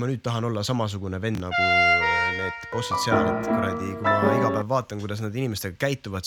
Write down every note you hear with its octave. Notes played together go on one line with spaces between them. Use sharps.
F5
A#4
B4
B5 D6
A#1 A2 A#4
A#3 E4
E5 B5 E6 A6
G3 G#3 C#4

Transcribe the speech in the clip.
ma nüüd tahan olla samasugune vend nagu äh, need bossid seal, et kuradi, kui ma iga päev vaatan, kuidas nad inimestega käituvad,